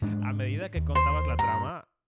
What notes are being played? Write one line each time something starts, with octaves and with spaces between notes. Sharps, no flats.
G#2 G#3 D4
D#2
C5
G2 A#5